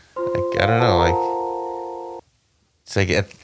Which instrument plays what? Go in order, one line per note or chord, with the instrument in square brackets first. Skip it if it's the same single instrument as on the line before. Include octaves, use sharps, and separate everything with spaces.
[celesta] F4 C5 C6
F5
F#5
F4 A4 C5 A5
A#4 A#5